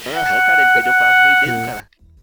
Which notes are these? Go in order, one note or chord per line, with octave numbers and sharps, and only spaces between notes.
F#5
F#5